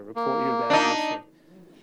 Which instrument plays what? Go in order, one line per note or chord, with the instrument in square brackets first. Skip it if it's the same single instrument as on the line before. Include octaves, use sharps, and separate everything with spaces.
[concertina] A#3
[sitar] D4 D#4